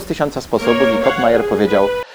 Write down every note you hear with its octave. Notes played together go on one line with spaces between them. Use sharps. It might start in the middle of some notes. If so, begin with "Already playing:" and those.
A#3 A#4 C#5
C#5 F5 F#5
G#4
B4